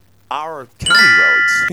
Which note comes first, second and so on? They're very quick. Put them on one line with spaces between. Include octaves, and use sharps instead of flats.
F#7 F6 A6 B6